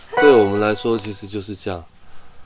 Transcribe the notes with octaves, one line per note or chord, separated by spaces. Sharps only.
B4 F#5 B5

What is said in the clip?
对我们来说其实就是这样。